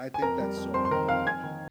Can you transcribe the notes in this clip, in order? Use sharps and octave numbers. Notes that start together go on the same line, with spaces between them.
G#5
F2 A#4 A#5
G3
F2
F2 C5 C6
C6
D#3 A#4 A#5
F2 F5 F6
F2 G#5 G#6
D#3